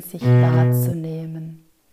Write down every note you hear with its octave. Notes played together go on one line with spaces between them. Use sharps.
B2